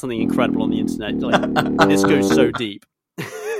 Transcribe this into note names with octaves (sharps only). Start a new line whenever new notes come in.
E1
D1
G2
D#2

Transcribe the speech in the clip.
something incredible on the internet. Like this goes so deep.